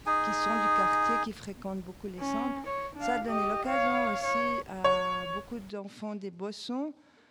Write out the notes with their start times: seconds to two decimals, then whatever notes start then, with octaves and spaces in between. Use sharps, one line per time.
0.06 D#4 G#4 G#5
2.20 C#4
2.67 C#5
2.96 D4 F5
3.26 G4 D#5
3.66 C#5 F5
4.24 C#5
4.84 C#5